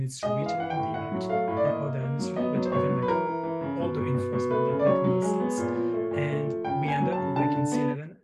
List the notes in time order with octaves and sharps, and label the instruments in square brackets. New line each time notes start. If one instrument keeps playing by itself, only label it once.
[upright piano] G#3 D#5
E3
F5
E3 F#5
G5
A2
A2 F#5
F#3
A3 F5
A2
D5
A#3 D#5
A#3
A#3
F#3
B3 D#5
F#3
C5
B2 C#5
F#3
B4
E3 A#4
E3
E3
C#3
B2
B2
B2
B2
A3 B4
C#3
D5
F#3 C#5
F#3
G#3
B3
A#2
F3
A3
A#2
A3
F3
C#3 G5
A#3
G#5
F#3
A5
C#3
D3 A5
D3
B3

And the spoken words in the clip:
it's written in the act and other administrative, but even like all the enforcement that make no sense. And we end up with like in C11